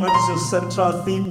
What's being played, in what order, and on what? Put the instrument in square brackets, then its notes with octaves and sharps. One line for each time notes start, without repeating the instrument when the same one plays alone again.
[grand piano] A#5
[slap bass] A#2 [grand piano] C6
[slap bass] A#2
G3
A#2